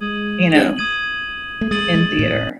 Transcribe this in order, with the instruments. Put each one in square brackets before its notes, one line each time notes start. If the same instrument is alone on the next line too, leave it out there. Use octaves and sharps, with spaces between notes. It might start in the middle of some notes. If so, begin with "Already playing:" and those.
Already playing: [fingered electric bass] G#3 [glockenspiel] D#6 G#6 D#7 F#7
[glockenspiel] D#6 G#6 D#7 F#7
[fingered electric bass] A3
[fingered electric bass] G#3 [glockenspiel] D#6 A6 D#7 F#7
[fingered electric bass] G#3
A2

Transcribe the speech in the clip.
you know, in theater.